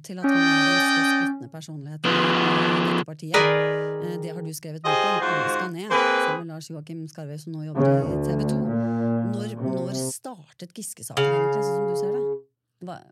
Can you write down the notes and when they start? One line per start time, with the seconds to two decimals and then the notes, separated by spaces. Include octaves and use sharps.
0.24 C#4 D5 D#5 G5
2.05 F3 B3
3.34 D#3 G#4 A#4 B4 D5
4.84 F4 G4 G#4 C5 D#5
5.20 G#2 F4 F#4 C5
5.91 A#3 C4 G#4 B4
7.76 C#3
8.08 D2
8.67 A#2
9.59 C3
11.17 C#3 F5